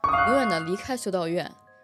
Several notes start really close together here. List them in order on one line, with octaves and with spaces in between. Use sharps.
C#6 D#6 F5 F#6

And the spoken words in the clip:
永远的离开修道院，